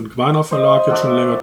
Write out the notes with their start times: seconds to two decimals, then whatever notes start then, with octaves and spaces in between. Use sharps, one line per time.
0.51 C5 D#5
0.90 F#4 A4 D5 E5